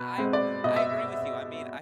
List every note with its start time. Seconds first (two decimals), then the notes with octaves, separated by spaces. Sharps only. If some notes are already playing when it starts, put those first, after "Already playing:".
Already playing: B2 B4
0.18 G#3 C4
0.33 D5
0.64 B2 D#5
0.76 E5